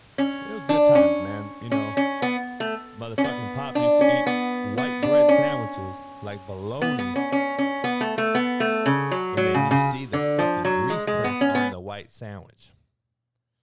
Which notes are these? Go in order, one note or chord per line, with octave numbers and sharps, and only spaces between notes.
C#4
D4
C#4
C#4
C#4
B3
A3
C#4
B3
D4
C#4
B3
B3
D4
C#4
B3
B3
C#4
C#4
C#4
B3
A3
A3
B3
A3
C#3
F#3
F#3
C#3
C#3
D3
F3
F#3
G#3
G#3
B3
C#4
B3